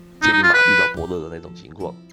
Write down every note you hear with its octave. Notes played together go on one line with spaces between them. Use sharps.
D#4
D#4
F4
B4